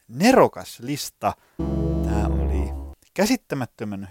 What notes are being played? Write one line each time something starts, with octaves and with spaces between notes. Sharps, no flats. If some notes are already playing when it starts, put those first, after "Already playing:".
C#2 E3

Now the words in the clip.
nerokas lista. Tämä oli käsittämättömän